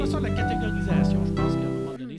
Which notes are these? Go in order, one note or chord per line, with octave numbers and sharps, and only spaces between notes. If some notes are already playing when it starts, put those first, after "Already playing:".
Already playing: G1 F#2 D3 G3
E5
G1 G2 E3 F#5
G1 G2 E3 G3
C3 E3 G3 E5